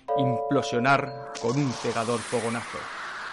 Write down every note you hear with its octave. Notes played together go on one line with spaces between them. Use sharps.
A4 C#5 D5 F5 B5